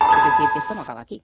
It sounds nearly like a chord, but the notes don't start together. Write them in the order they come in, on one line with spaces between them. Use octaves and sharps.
A5 B5 D#6 G#6